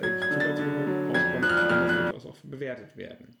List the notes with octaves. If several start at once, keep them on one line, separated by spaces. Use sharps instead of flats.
F#3 G#6
G#6
D3
A6
D3
F#3
F2 G#6
F3 F#6
F6
F#6
F2 F6
F#6